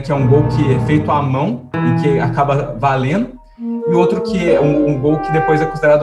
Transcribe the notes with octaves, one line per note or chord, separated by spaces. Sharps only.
B1 G2 A#2 D#3 A3
E3
A#3
A#4
A3
C4 F4 C#5
G4